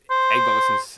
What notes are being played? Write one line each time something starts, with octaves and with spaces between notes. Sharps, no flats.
C5